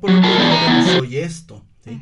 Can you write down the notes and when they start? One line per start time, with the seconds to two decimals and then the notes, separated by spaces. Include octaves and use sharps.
0.08 F#3
0.24 F4 A#4 A5
0.38 G#3 B3 D4 F4 G4 G#4
0.51 E5 A#5
0.67 B3 E4
0.85 F3 F#4 C5